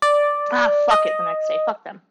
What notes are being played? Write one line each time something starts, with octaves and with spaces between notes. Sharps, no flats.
D5
D#5